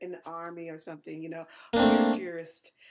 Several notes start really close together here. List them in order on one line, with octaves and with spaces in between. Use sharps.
A#3 D4 C4 A3